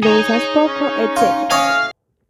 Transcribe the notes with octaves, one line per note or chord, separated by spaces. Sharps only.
D#4 G#4 C#5 A#5
C#4
F4
C#4 D#5 F5 G#5
A2 F#4 F6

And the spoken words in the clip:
lo usas poco, etc.